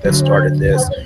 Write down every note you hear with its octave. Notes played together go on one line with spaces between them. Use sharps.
D3 F#3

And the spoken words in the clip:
that started this